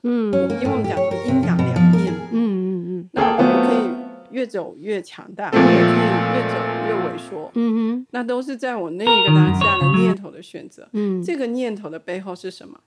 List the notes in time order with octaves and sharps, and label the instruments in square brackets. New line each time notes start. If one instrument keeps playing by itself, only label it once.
[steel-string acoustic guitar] C#4
A#3
A2
G4
C#5
A#4
C3
F3
B2
F3
A#4
G#4
[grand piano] A#3 G#4 A4 G5
F#3 A3 B3 C4 F4
[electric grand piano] A#2 F3 G#3 A3 C4 A4
[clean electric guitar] A#4
D#3
F#2
C#5
C#3
F#3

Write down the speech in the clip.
嗯，我因为我们讲说阴阳两面嘛，嗯嗯嗯，那我可以越走越强大，嗯，我也可以越走越萎缩，嗯哼，那都是在我那一个当下的念头的选择，嗯，这个念头的背后是什么？